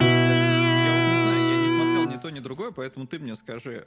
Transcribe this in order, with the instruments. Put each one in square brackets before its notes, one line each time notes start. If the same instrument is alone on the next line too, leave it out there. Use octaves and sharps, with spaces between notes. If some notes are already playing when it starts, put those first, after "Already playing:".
[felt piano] B2 [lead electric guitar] E4